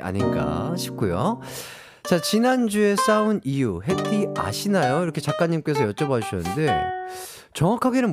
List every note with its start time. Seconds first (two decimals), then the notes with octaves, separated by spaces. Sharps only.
0.19 C3 F#3 A#3 D4 D#5
2.05 D5
2.98 C5
3.90 D3 G3 D4 D5
3.98 D#5
4.05 D5
4.36 D#5
4.82 F#5
5.29 D#5
5.75 A4
5.98 G4
6.22 G4
6.45 G4
6.67 F#4